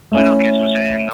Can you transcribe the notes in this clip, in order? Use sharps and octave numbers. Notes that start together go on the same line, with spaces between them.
A3 C#4 E4